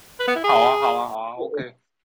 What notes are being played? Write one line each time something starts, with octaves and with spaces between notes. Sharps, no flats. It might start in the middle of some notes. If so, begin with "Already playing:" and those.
B4
B3
E4
G#4